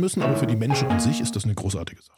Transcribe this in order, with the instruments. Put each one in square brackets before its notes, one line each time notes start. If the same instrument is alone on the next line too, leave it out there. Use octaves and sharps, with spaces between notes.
[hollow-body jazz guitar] C#2 A2 D#3 C#5 E5
C3 G#4 G5 G#5
A#3 D#5 G#5